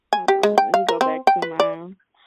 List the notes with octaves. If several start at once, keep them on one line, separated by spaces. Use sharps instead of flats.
G#5
G4
G#3
G5
F5
A#4
C4
G5
B4
D5